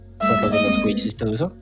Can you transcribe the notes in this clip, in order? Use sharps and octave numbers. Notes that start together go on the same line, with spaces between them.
G3 A3 E5
G#3 A#3
D#5
A#3 C4
A3 B3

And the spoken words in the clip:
por lo de los juicios y todo eso.